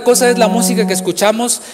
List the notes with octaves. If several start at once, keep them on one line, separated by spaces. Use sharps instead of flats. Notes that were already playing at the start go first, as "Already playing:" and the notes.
F#3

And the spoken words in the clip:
cosa es la música que escuchamos